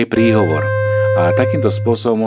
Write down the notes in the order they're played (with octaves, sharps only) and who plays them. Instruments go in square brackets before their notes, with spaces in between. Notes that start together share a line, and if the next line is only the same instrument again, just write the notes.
[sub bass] G#2 [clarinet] C5